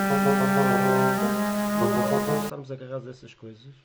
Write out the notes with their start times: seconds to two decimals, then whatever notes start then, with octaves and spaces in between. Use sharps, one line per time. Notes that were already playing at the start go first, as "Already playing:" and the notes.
Already playing: G3
0.10 C#3
0.25 C#3
0.40 C3
0.56 C#3
0.63 C3
0.71 B2
0.78 C3
1.18 G#3
1.80 A#2
1.95 B2
2.11 C#3
2.27 D3